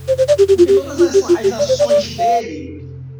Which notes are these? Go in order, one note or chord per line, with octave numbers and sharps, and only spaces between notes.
C5
C5
D5
G4
G4
F4
G4
F4
G4
F4
G4
D5
C5
D5
D5
F5